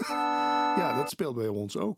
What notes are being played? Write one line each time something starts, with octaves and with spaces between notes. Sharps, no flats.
B3 D4 E6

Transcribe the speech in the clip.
Ja, dat speelt bij ons ook.